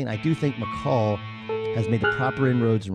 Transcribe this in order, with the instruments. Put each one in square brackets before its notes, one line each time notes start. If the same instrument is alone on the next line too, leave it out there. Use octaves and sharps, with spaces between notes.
[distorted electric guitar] A2 A3
[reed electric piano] C#6
A4
G#4 F6 F#6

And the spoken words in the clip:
and I do think McCall has made the proper inroads in